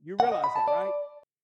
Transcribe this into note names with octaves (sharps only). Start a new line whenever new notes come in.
F#5
D#5
B5
A5
D5